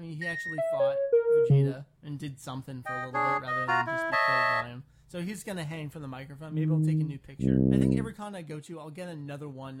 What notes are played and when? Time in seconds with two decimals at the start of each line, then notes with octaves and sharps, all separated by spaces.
0.21 A#6
0.58 E5
0.80 C#5
1.12 A#4
1.50 C#3
2.86 D#5 G5
3.14 D4 G#4 C#5
3.47 D#5
3.68 F4 F#4 A#5
3.86 E4
4.12 C#5 D#5 E5 A5
6.52 D#3
7.40 C2